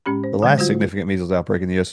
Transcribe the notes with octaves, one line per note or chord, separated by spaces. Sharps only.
A2 G#3 C#4 G4 B5
C5
D3 F#3 G#3
G3 F4 F#4 C5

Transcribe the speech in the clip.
The last significant measles outbreak in the U.S.